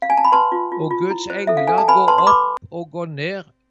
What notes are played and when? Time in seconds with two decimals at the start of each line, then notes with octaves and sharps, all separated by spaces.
0.02 F5
0.10 G#5
0.17 A5
0.25 B5
0.32 B4 A5 C6
0.52 F4
0.72 F4
0.91 F4
1.11 E4
1.30 C5
1.47 A4 E5
1.57 F5
1.67 A4 G#5
1.78 A5
1.88 B4 G#5 B5
2.08 B4 A5 C6
2.18 C6
2.27 B4 B5 D6